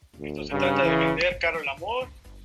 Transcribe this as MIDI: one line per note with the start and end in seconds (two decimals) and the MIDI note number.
0.19 0.44 38
0.52 0.80 43
0.52 1.14 49
0.82 1.12 52